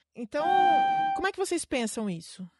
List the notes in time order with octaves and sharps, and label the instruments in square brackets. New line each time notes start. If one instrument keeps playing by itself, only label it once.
[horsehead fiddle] G5